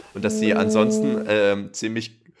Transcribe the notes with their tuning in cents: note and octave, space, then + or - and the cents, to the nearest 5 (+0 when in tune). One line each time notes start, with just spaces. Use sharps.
A3 -30